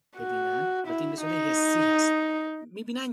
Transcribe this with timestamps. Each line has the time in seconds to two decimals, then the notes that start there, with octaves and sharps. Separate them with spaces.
0.19 F#4
0.87 E4
1.21 D#4